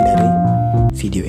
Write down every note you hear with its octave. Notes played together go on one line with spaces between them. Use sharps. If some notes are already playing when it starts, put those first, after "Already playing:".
Already playing: F5
F3
A#2
A#2